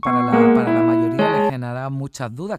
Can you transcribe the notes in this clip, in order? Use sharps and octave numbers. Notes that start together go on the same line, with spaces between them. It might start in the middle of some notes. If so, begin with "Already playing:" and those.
B3 C#6
G#3 A#3 F#5
E4
G#3 C#5 A5